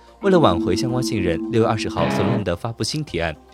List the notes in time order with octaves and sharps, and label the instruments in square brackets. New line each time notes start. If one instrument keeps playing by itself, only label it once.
[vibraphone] A3 A#3 E4
[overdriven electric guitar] C2 C#3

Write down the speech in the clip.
为了挽回相关信任，六月二十号，Solana 发布新提案，